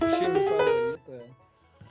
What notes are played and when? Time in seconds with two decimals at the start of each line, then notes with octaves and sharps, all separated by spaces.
0.01 E4
0.13 F4
0.24 F#4
0.35 G4
0.47 G#4
0.59 B4
0.67 A#4